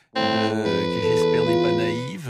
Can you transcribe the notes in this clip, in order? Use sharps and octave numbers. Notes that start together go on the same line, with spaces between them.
A2 C4
F2 B4
E2 A4
F4